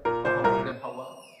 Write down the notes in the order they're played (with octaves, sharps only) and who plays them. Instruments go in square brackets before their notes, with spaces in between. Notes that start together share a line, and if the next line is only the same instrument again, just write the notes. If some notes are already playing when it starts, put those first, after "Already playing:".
[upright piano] A#2 A#4
A#2 C5
C2 A#4